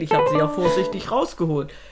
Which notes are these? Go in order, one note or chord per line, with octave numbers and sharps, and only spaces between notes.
A4
B4
C5
D4 D5
A3 B4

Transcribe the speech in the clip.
Ich habe sie ja vorsichtig rausgeholt.